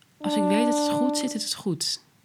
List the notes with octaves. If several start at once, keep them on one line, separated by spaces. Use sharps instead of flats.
D4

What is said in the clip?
als ik weet dat het goed zit, is het goed.